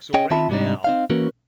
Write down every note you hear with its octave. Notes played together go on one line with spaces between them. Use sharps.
C#4 G#4 C#5 D#5 G5
D#3 C4 F4 E5 A5 B5
G#2 C3 G3 C4 D4 D#4
C4 D#4 F5
E3 A#3 C#4 F#4 A#4 B4